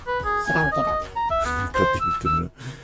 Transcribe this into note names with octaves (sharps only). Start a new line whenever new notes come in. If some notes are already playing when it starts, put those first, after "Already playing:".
B4
G#4
G#5
D#5
A#5
E5
B3
C5
E6
E6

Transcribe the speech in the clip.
知らんけど。勝手に言ってる